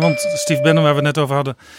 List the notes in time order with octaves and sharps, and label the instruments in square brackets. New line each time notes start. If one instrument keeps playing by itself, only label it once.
[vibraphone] D5